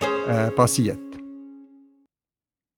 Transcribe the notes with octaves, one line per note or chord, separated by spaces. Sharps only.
C#4 G#4 C5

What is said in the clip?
äh, basiert.